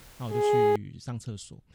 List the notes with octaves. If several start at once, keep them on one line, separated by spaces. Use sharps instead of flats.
G#4